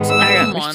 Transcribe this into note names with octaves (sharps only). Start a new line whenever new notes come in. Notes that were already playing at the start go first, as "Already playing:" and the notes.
Already playing: G#2 D#3 G#3 B3
E6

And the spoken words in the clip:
Das Ach, ärgert mich Mann.